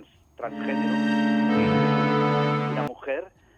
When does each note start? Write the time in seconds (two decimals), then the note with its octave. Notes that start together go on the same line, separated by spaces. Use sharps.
0.45 C#3 A3 D4 A#5 G6
1.49 D3 B3 A4